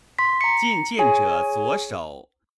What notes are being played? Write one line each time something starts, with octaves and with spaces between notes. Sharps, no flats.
C6 B6
A#5 C#7
G#4 C#5 G#5